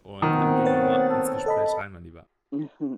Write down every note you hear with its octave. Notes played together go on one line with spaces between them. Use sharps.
B2 D#3 A#3 C4 F#5
B4 C#5 A6
A4
A4 D#5 A5 B5